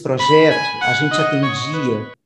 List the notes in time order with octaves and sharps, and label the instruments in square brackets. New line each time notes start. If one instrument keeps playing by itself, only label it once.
[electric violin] B5
G#5
F#5
D#5
C#5
B4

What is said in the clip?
projeto, a gente atendia